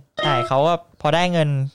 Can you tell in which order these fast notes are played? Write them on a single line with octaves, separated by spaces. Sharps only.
D#5 F4 E5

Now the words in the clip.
ใช่เขาก็พอได้เงิน